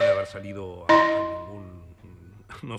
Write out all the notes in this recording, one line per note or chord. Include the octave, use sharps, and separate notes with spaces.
D5
E4 D#5 C6